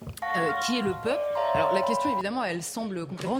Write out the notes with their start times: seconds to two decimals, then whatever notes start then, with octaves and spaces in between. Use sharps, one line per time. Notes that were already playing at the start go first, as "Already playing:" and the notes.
0.22 F5 F#5 A5 C#6 A#6
0.45 C6 F6
1.06 D5
1.35 C#5 E5 F5 A5 A#5 C6
1.83 G5 B5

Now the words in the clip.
Euh, qui est le peuple? Alors la question évidemment, elle semble complètement...